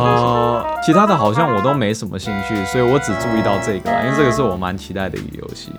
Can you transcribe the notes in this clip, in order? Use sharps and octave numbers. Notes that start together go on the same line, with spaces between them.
G#4
C5
A4
E4
D#4
F5
D#5
E4
C#5
A#3
F4
E4
B4 F5 F#5
A#2 C#4 E5 E6
A#3 G#4 D#5 E5
A3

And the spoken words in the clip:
呃，其他的好像我都没什么兴趣，所以我只注意到这个了，因为这个是我蛮期待的一个游戏。